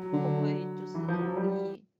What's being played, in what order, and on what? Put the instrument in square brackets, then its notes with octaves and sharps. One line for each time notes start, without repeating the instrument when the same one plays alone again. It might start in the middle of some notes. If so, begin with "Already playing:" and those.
Already playing: [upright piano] F#3
[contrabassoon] D3
[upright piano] E3
F3
F#3
G3